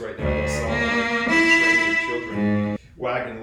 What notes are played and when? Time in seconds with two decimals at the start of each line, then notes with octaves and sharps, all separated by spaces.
0.19 D2
0.69 A#3
1.29 E4
2.31 G#2